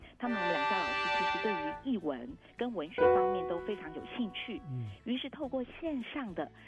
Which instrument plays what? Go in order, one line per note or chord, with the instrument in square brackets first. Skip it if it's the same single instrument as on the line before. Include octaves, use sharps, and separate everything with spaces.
[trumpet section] D4 G4 D5 A5
[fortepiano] F#4 B4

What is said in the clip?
他们我们两校老师其实对于译文跟文学方面都非常有兴趣，嗯，于是透过线上的